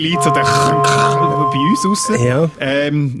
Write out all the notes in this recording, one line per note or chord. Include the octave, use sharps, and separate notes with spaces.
C#3 C6